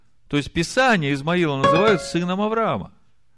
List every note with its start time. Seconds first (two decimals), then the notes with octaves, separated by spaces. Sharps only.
1.64 C#5
1.75 G#5
1.87 F5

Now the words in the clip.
То есть, Писание Измаила называют сыном Авраама